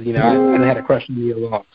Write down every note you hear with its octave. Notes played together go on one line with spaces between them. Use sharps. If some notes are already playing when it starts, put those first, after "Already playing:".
C#3
A#3
C4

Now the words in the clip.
You know, I, I had a crush on Nia Long.